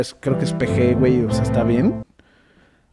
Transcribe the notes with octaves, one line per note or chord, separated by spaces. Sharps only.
E3 G3
G#1 D2 G2 F3 A3 C4
D3 D#3
C2 A2 E3 A3 C4